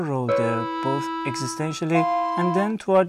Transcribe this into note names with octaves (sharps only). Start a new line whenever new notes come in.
E4 B4 C#5 E6
E4 F5 C6